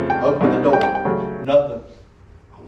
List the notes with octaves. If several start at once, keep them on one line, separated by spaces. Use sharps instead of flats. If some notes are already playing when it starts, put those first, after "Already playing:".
Already playing: F2 C#3 F3 A3 C4
G5
C2 B2 G3 C4 D#4
G5
G5
G5
C#3 F#3 A3 C#4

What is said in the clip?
open the door. Nothing.